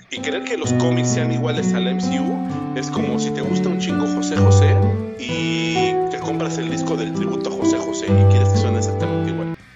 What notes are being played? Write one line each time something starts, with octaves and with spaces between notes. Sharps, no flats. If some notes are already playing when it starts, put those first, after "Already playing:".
C4
B2
A3
F#3
C4
D3
A3
F#3
D4
G2
A3
E3
F#4
E3
C4
G3
E4
G2
A3
E3